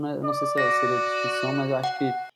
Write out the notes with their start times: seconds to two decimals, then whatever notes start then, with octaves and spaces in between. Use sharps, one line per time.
0.24 D5
0.58 F#4 A#6
1.84 F#5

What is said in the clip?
né? Eu não sei se seria distinção, mas eu acho que